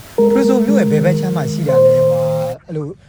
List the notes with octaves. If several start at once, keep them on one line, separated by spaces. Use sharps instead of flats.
G#3 A#4
G#3
G#3
D#3
D#3
D#3
D#3 C5
D#3
D#3